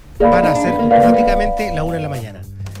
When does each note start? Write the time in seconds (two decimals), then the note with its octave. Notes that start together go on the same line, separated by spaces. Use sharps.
0.20 A#3 G#4 D5 F5 B5
0.33 B3
0.43 D#4
0.55 D4
0.67 B3
0.79 A#3
0.91 A#3 B4 D5 F5
1.03 A#3
1.14 B3